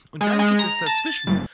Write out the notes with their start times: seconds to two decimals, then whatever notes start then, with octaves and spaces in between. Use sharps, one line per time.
0.21 G#3
0.39 G#3
0.59 A#5
0.86 A5
1.06 A6
1.27 G1